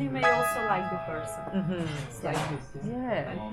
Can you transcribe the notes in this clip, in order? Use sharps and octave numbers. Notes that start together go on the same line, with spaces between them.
E5 G#5 D#6 G#6 B6